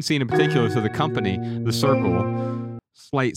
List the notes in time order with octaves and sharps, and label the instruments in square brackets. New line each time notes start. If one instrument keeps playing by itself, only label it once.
[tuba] D#3 [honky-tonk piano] F#4 G#6
[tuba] A#2
[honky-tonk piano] C4 D7